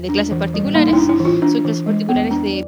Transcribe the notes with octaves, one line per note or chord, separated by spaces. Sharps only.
D4
E3
G3
A#3 D#4
D#4
D4 E4
E4
E3
F4
D4
E3
G#3
B3
D4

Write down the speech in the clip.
de clases particulares, son clases particulares de